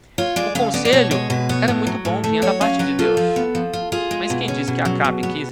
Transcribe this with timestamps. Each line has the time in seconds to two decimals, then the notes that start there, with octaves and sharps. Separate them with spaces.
0.18 F4 C#5
0.36 G#3 D5
0.55 C#3 F5
0.74 B3 D5
0.85 D5
0.93 B2 C#5
1.11 G#3 C#5
1.30 B2 B4
1.49 B3 C#5
1.68 A2
1.87 F#3
2.05 A2
2.24 A3
2.42 F#3 C#5
2.61 C#4 F5
2.79 F#3 B4
2.99 F4 A4
3.17 F3
3.36 B3
3.55 F3
3.73 F4
3.92 F4 G#4
4.11 G#3
4.30 B2
4.48 C#4
4.67 B2
4.85 F#3
5.05 B2
5.23 B3